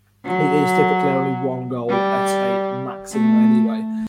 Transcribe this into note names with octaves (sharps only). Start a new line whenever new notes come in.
F#3
G3
A3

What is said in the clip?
It is typically only one goal at a maximum anyway.